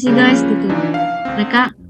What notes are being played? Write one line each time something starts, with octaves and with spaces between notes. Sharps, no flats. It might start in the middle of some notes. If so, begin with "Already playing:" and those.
C#3 G3 A#3
F3 C#4 B4
E3 F3 D4 D#4
F5
D2 C4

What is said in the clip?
sih guys gitu. Mereka